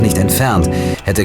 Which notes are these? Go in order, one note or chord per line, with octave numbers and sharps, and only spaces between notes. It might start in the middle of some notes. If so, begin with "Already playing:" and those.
Already playing: F2 C#3 F#3 B3
F2 C#3 F#3 B3